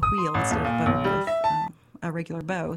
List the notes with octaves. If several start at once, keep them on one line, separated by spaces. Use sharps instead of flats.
D#6
C6
A1
D#1
A#2
B1
G3
E5
A5